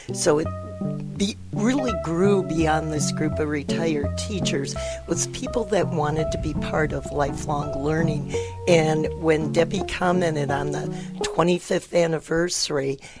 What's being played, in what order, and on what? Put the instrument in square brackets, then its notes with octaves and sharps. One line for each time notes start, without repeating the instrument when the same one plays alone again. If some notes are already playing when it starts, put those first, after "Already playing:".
[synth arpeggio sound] B2 G3
F#2 D#5
D3 G3
F#2
D3 G3
D#5
D2 E5
C#3 F#3
D2
C#3 F#3
F2
C#3 F#3 A3
F2 D#5
C#3 F#3 A3
C2 E5
C3 F3
C2 D#5
C3 F3
C#2 E5
C3 D#3 F#3 A3
C#2
C3 D#3 F#3 A3
F#2 E5
C#3 F#3 A3
F#2 A#4
C#3 F#3 A3
D#2
C#3 F3 A3
D#2 F4
C#3 F3 A3
G2 F#4
D#3 F#3
G#4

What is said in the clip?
So it be, really grew beyond this group of retired teachers was people that wanted to be part of lifelong learning. And when Debbie commented on the 25th anniversary,